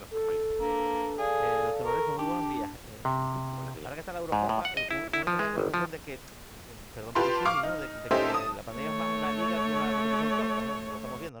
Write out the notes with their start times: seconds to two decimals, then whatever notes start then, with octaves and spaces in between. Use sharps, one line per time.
0.11 A4
0.60 A#3 D4 B4
1.18 G#4 D5 F5
1.85 A#4 C#6
2.18 D4 G4 A5
3.05 C3
4.32 G#2
4.49 A2
4.65 F#5
4.77 D#5
4.91 E4
5.13 E4
5.27 F3
5.39 G#3
5.58 G1
5.74 F3
7.15 F4 G4 B4 A5 C6
7.45 F5 C#6 D6 F6
7.63 D#4
8.11 C#4 D#4 G4 A4 C5 E5
8.30 A5 D#6
8.75 A3 C#5